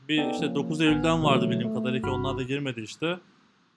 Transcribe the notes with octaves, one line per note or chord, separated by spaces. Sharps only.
B3 D#4 A4 D5 G5
F3 A#3 C#4
A1 B3 G#5 F6
B2 D3 E3 F#3 A3
A3
G1 G2 F#4 B5 F6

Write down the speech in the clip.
Bir işte 9 Eylül'den vardı bildiğim kadarıyla ki onlar da girmedi işte.